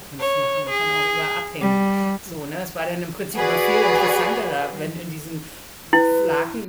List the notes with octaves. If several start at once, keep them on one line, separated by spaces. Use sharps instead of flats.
C#5
G#4
G3
F#4 G#4 B4 D5
E4 B4